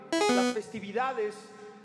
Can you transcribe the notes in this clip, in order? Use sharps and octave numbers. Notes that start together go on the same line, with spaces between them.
E4
G#4
B3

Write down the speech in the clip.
las festividades